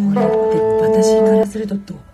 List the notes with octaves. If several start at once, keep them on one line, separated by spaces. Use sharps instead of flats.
B3
A3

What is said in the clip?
れって私からするとド